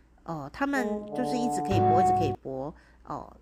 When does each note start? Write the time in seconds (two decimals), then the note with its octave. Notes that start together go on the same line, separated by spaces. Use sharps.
0.76 G#3
1.10 D3
1.71 C2 G#2 F#4